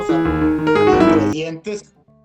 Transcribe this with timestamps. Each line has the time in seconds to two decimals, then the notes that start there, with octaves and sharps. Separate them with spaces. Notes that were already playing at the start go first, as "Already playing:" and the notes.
Already playing: G#4
0.09 E3
0.25 D#2
0.41 D#3
0.58 D#3
0.67 A#4
0.75 G#2 G#4
0.87 F#4
0.92 G#1
1.00 E4
1.08 G#2